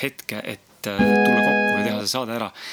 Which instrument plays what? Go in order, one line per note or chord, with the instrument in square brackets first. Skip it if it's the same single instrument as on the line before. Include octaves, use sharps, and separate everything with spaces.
[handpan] G#3 B3 [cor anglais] G#5